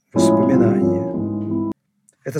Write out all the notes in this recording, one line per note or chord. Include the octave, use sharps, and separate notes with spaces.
A2 F3 G#3 C#4 E4
D3 G3 C4 F4
F3 A#3 C#4 E4
G#2 E3 G#3
E3 G#3 C4 E4